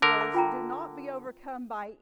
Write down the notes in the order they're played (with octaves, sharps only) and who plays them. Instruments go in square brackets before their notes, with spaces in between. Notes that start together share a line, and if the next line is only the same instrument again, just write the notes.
[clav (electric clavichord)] D3 A#4
[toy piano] E5 A5 D6
F4 G5 A#5